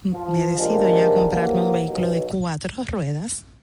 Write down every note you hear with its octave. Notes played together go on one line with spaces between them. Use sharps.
F3
C3 D#3 G#3 A#3 D4
C3 E3 F#3 A#3
B1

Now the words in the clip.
me decido ya comprarme un vehículo de cuatro ruedas